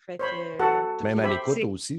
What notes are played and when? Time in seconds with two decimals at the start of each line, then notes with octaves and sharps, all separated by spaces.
0.19 C5 C#5 B5
0.59 F#4 A4 F#5
1.24 G4 C5 E5 B5